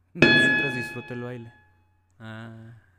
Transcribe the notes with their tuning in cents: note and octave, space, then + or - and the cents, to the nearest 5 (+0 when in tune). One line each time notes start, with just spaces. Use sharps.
G#5 +40